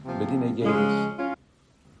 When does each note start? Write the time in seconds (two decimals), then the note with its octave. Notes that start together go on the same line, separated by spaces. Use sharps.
0.05 C3 F3 A#3
0.62 C#3 F3 G#3 C#4
1.19 C#4 F4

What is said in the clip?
בדיני גירוס.